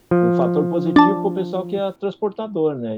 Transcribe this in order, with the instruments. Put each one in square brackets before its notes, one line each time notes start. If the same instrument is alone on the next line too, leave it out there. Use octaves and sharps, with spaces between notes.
[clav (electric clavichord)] F3
[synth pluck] D4 A5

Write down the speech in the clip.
um fator positivo para o pessoal que é transportador, né?